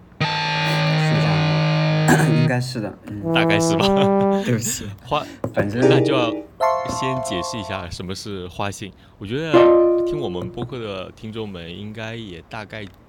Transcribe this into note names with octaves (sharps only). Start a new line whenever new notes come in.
D#3 A5
E3
G3
D#4 E4 G4 G#4 A#4 D5
C5 E5 F5 A5 C6 C#6
F4 D5 D#5